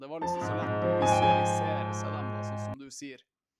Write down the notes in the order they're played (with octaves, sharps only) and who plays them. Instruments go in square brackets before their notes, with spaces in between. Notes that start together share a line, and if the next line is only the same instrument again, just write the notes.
[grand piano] F3 A5
G#2
G#2
F3
G#2 G#5
G5
F3 G#5